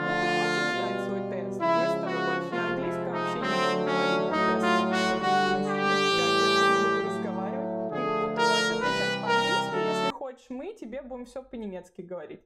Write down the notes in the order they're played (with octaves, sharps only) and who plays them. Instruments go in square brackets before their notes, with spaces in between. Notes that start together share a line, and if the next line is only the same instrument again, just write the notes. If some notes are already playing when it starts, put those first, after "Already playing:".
Already playing: [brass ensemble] D3 F3 A3 F4
B2 G3
C#3 F3 G#3 E4
F#4
C3 F3 G#3 F4
E4
D#4
D3 F#3 A3 C4
C#4
A2 F#3 A3 D#4
F4
F#4
D3 G3 F#4
G4
A2 E3 G3
A2 F#3 A3
D3 F3 A3 G#4
A#4
C3 E3 G3 B4
A#4
D3 F#3 A3 A4